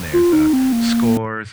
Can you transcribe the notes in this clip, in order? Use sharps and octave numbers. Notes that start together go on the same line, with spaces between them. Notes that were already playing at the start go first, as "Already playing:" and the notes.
F4
D#4
C4
A#3